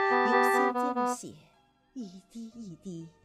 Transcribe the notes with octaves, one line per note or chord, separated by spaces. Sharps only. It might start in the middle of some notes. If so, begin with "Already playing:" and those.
Already playing: G4 A5
B3
G4
B3
B3
B3